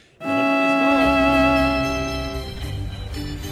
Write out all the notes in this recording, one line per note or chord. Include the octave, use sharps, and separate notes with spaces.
C#4 E5